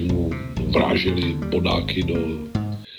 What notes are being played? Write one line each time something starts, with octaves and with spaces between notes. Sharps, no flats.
B1
C3
A#1
F#3
A#2
D3
G3
G#1
C2
A#3
G#2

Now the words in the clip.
mu vráželi bodáky do